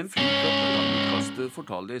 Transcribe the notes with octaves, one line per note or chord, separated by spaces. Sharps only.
G#2 C#4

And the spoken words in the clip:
en flik av programutkastet fortalte